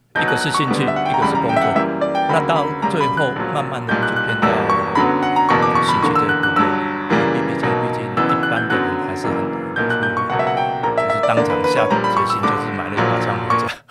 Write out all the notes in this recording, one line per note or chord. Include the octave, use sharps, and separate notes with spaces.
B1 B2 F#3 G6
F#6
F#6
C#6
D2 D3 G3 B3
E5
F#5
G5
A#5
F#1 E2 C#3 G3 B5
A#5
G5
E5
F#5
F#2 E3 G3 A#3 E5
D5
G5
D2 C#3 F#3 A#3 B5
B5
F#2 C#3 G3 A#5
B5
F#6
A#1 A#2 F#3
B1 A#2 G3 G6
F#6
F#6
F#6
E1 E2 B2 G3 A#3 E6
C#6
F#2 D3 F#3 B3 B5
F#5
A#5
F#1 E2 B2 A#3 C#6
D6
C#6
B5
E2 D3 A#3 C#6
E6
F#6
F#6
G1 G2 F#3 E6
F#2 C#3 E3 G3 A#3
B1 B2 F#3 A#3
F#1 F#2 E3 B3 E6
E6
F#6
G6
F#2 D3 F#3 B3 F#6
F#1 F#2 E3 A#3
B1 A#2 A#3 G6
F#6
G6
C#6
C#2 B2 F#3 A#3 F#5
E5
F#5
G5
A#1 A#2 A#3 A#5
E5
E5
D5
E2 D3 A#3 D5
B4
B4
C#5
A#1 A#2 G3 A#5
B5
C#6
E6
G1 G2 D3 D6
A#1 A#2 F#3
A#2 A#3 C#6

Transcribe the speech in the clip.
一个是兴趣，一个是工作。那到最后慢慢的就偏到呃。兴趣这一部分了，因为 BB 枪毕竟一般的人还是很难去，就是当场下决心，就是买了一把枪回家